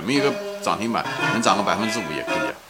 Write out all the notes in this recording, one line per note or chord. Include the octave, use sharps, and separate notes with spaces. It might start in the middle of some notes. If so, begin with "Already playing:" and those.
G3
B2
C3 D#3 F4
G2 G3
G3 E4
C4 D#4 F4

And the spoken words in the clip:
没有个涨停板能涨个百分之五也可以啊。